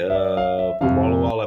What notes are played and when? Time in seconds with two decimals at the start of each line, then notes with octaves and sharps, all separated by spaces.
0.10 E5
0.15 D5
0.37 F5
0.59 E5
0.81 F2 C3 F3 F5